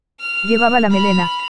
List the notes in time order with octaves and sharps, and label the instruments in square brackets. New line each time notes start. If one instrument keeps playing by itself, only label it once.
[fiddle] F6
B5 F6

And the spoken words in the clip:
Llevaba la melena,